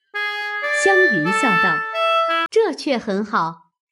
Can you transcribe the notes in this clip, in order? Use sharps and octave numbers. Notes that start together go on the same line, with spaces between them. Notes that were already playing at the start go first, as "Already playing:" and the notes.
G#4
D5
A4
E5
E4